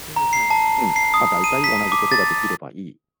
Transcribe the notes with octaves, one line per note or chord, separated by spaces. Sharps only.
A#5
C7
A5
C7
D#6
D#7
B6
D6
A6